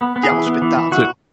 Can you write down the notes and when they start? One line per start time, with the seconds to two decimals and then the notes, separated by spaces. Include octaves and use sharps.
0.01 B3
0.16 B3
0.23 G#4
0.32 E3
0.46 B3
0.62 E3
0.77 E3
0.92 E3 F#4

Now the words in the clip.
diamo spettacolo